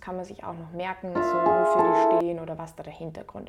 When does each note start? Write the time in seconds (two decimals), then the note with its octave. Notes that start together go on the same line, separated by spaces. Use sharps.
1.15 F4 E5 F5
1.46 G#4
1.79 E4 A4